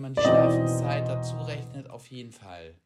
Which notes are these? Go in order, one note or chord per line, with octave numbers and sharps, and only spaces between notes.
D5
E2 B2 G#3 C4 D#4 D#5